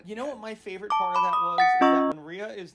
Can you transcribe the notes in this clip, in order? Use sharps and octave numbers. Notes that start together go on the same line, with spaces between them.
A5 D6
B5 D6
D#6
F#5 A6 C#7
C#4 F4 D#5 C#6 E6